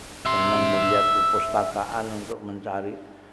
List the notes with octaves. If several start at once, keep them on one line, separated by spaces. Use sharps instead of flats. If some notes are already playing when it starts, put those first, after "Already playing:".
E5 C6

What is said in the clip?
seneng melihat perpustakaan untuk mencari